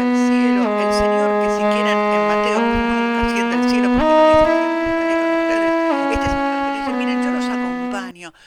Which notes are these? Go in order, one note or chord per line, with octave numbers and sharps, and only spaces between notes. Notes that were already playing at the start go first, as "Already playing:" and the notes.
Already playing: B3
G#3
G#3
A#3
B3
D#4
E4
C#4
B3